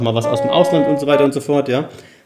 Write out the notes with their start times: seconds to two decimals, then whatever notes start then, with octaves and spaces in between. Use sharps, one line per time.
0.23 D4
0.34 C#4
1.10 D4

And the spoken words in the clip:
mal was aus dem Ausland und so weiter und so fort, ja.